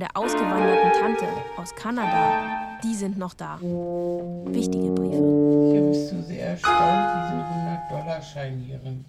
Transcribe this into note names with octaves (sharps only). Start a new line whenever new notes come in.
A3 D4 D#4 F4 F5
G4 A4 A#4 G#5
A#4
A3 D#4 G5 A5
F3
F#2
D3
F4 G#4 D#6 F#6